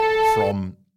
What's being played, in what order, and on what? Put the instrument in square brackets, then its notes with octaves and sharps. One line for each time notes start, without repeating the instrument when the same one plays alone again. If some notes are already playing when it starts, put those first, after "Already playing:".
Already playing: [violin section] A4 A5